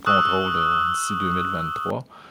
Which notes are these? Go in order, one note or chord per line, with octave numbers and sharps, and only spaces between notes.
C#6 D#6 E6 F#6